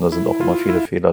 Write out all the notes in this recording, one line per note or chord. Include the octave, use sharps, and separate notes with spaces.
E4
F4
E4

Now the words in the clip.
da sind auch immer viele Fehler